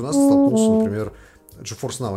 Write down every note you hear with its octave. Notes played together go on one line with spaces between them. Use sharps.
C#4
A3